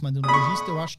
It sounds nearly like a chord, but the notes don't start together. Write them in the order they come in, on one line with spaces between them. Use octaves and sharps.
D#6 B5 C#6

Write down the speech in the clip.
mais neurologista. Eu acho